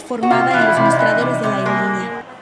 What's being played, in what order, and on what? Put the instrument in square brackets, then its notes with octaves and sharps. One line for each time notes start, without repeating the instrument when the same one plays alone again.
[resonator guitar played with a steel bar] F#4
C3 F4
E3 F4
E4
C3
E4
D#4
E3
C3
C3
G#3 A#3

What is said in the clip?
formada en los mostradores de la aerolínea,